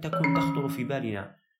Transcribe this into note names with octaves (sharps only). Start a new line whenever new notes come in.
E3
C#4
D#3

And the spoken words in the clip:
تكن تخطر في بالنا